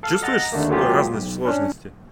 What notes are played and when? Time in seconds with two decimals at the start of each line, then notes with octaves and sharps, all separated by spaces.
0.03 A4 F5
0.23 D#5 F#5 A#5 A6
0.52 D#2 D3 A3 A#3
0.69 F#3 G#3 A#3 F4 G4 G#4
1.14 B1
1.45 C#4 D4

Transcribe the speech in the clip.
чувствуешь разность в сложности?